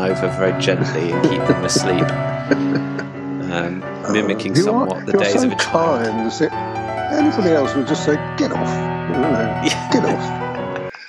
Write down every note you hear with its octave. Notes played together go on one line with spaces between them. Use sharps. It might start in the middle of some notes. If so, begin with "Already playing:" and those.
Already playing: C#2 B2 F#3
E5
E5
C#2 B2 F#3
C#2 B2 F#3 B4
B4
E5
D5
D5
C#2 B2 F#3 F#5
E5
D5
E5
F#2 C#3 G3
F#2 C#3 G3
F#2 C#3 G3 D5
F#2 C#3 G3
F#5
A2 F#3 E5
G5
A5
G5
A2 F#3 F#5
A5
G5
A2 F#3 A5
G5
E5
F#5
A2 F#3 G5
E5
D5
E2 B2 F#3
E2 B2 F#3
F#5
E2 B2 F#3 E5
F#5
F#5
A5
E2 B2 F#3 A5
G5
F#5
B4
F#2 C#3 F#3 C#5